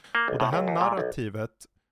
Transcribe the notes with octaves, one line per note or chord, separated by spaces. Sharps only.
A#3
B1
A2
C#2
D#2
A#2
B1